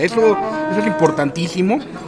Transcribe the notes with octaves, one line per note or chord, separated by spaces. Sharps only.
A#3
D#4
G4
A3
D#4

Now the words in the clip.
Eso, eso es importantísimo.